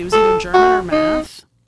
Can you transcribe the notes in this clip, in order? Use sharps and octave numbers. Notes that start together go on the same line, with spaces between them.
A4
F#4
D#4